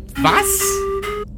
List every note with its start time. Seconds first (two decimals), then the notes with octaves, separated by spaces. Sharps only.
0.16 C#4
0.28 G#4
0.38 G4
0.59 G4
1.03 G#4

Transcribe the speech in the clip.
Was?